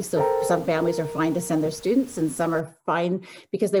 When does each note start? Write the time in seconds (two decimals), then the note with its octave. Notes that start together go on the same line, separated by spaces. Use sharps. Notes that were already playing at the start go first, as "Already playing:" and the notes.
0.16 A4 A#4 C5 G5 A#5
0.76 A#4